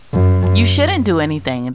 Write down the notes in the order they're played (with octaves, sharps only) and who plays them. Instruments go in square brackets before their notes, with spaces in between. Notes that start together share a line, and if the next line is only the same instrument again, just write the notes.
[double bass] F#2